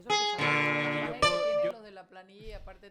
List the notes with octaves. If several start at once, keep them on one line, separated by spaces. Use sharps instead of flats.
G#4
A#2 D3
D5